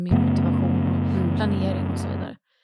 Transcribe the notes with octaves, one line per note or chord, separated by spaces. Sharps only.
F#2 C#3 A3 B3